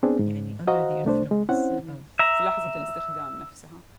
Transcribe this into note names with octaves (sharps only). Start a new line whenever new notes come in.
B3 C4 D4 G#4
G#2
F#4 C5 D#5 F5 F#5 A#5
C2 A3 D4 C5
G#3
C4 C#4 E4 C5 F#5
E5 A#5